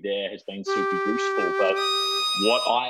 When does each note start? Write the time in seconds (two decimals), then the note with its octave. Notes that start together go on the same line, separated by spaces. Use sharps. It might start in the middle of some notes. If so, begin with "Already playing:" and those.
0.66 G4
1.78 D#6